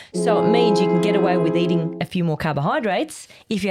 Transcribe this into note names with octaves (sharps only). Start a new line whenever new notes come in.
F3 C4 E4 G#4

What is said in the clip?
So it means you can get away with eating a few more carbohydrates if you